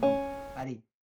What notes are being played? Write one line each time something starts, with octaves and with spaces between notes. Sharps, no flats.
C#4